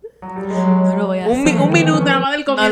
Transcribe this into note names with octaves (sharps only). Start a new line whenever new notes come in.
F#3
G3
F#3 G#3
F3 A3
E3
D#3 B3
E3
F3 C#4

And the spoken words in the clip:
No lo voy a Un, mi- hacer. un minuto nada más del No comienzo.